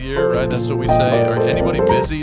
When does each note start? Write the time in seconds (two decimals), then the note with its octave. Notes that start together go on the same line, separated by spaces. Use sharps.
0.16 F3 A4 C5
0.35 A#2
0.52 A#2
0.71 F3
0.88 A#2 D#5 G5
1.07 A#2
1.12 A#4 D5
1.24 A3
1.37 A4 C5
1.43 F3
1.61 F2 A#4
1.79 G3 A4 C5
1.89 A#5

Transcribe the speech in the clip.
year, right? That's what we say. Are anybody busy